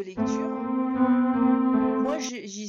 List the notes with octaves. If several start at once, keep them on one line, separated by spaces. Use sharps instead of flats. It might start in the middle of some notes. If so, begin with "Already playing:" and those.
A3 C4
A#3
B3
A#3
A3